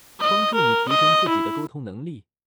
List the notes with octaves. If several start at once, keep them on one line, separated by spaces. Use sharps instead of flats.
D#5
A#4
D#5
E4